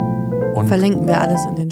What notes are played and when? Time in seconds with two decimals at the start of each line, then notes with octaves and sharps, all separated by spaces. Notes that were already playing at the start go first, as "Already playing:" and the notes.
Already playing: B1 A2 F3 A3 G5 B5
0.31 B4
0.41 A4 C5
0.94 E2 D3 F3 A3
1.07 D5 F5
1.21 E5 G5
1.34 G5 B5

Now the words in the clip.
Und Verlinken wir alles in den